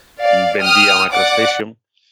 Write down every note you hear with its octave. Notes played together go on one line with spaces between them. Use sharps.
D5 F5
G5 D#6 F6
D5 F#5 D6